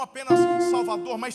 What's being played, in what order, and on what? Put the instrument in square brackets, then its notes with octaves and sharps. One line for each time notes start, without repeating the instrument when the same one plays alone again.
[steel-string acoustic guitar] F4